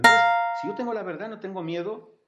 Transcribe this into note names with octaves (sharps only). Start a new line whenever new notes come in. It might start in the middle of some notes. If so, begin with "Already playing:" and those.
F5 A#5